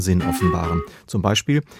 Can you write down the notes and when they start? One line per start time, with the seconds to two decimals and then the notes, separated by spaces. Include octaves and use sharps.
0.21 C4
0.40 F#4
0.63 G#4